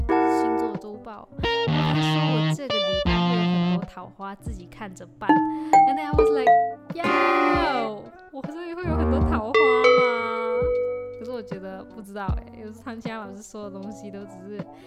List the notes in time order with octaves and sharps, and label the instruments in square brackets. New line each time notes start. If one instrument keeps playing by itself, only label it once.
[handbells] E4 G4 A#4 F#5 A5
[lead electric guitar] A#4
D#2
D#3
D5
F3
[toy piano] D#4
G5
A4
F5
[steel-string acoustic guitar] C#4 G4 [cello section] D4 [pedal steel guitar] F4 [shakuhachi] D#6
[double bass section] D#2
[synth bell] A4
B4